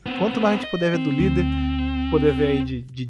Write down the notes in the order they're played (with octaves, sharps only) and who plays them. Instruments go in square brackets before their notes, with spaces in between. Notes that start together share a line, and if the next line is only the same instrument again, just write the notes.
[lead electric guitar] B3 C4
D#5
C4
[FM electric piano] D2